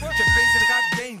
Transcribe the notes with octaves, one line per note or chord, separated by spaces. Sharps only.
A#5